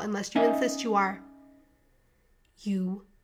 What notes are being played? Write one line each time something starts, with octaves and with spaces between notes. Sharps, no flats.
C#4 D#4 D#5 E5 G#5